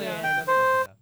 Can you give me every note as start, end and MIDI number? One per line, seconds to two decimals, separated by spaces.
0.24 0.39 79
0.47 0.82 72